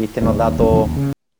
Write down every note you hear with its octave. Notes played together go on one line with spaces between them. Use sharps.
D#2 G#2 C3
D#2
F#1 D2 C#4
E2 C3 F3 C#4
D#2
C#3